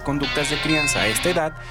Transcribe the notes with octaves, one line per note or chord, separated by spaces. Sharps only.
B3
D#3
G3 A3
C5
A3
C3 F#3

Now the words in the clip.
conductas de crianza a esta edad